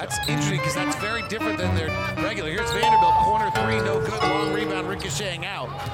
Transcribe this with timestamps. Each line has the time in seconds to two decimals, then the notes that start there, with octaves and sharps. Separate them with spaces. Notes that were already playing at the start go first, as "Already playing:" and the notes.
0.11 G#5
0.28 D3
0.58 C5
0.77 D4
1.00 E6
1.40 D#4
1.63 F#2
1.88 D5
2.17 D#4
2.58 A#3
2.83 A5
3.55 A2
4.20 D#4 A4 A#4 F#5 G#5 C#6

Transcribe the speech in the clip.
That's interesting because that's very different than their regular. Here's Vanderbilt, corner three, no good, long rebound, ricocheting out.